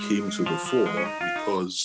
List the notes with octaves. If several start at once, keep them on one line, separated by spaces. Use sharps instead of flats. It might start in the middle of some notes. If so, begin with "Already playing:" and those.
Already playing: G#3
F3
F3
G#3
C#4
D#4
F4
D#4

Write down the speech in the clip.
came to the fore because